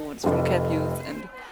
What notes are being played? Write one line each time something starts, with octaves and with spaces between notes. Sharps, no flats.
F1 F2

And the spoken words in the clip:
ones from Cap Youth, and